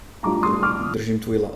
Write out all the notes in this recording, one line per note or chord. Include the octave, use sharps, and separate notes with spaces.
A2 G3 D4 F4 A#5 D6
C6 D#6
D6 F6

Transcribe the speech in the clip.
eh, držím tvůj,